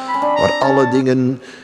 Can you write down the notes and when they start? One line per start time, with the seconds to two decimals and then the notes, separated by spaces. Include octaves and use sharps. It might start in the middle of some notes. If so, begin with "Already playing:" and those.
Already playing: C4
0.08 B5
0.14 C#4
0.22 D4
0.36 A#5
0.62 C#4 A5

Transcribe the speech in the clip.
waar alle dingen